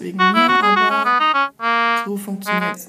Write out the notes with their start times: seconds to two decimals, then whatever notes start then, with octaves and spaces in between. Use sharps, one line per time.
0.20 F#4
0.35 E4
0.48 F#4
0.63 G#4
0.76 F#4
0.90 C#4
1.05 B3
1.20 D#4
1.34 C#4
1.62 A#3
2.47 G#3
2.60 G#3